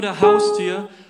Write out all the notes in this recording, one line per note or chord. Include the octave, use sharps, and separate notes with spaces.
G#4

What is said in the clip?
der Haustür